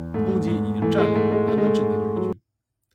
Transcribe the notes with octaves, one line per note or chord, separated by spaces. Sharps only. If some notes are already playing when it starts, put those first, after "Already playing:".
Already playing: E2
G#2 A3
G#2
E3 A3
G#3
G#2 A3
G#3
G#2 A3
G#3
A3
G#2
F#3